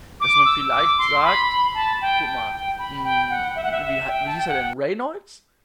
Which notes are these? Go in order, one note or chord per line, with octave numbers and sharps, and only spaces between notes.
D6
E6
D6
C6
B5
B5
A5
G5
G5
G5
B5
G5
F#5
E5
F#5
E5
E5
G5
A5
G5
F#5